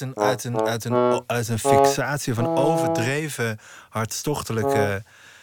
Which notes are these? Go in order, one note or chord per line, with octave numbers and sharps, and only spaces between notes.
G#2
A2
B2
C#3
E3
C#3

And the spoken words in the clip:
een, uit, een, uit, een, uit een fixatie van overdreven hartstochtelijke